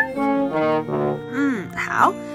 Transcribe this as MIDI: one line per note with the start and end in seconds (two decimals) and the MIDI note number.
0.16 0.46 61
0.51 0.78 51
0.88 1.11 38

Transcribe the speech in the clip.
嗯，好，